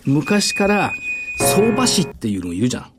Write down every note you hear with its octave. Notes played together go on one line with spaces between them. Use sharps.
D#7
F#1 B2 G#4 C#5 F5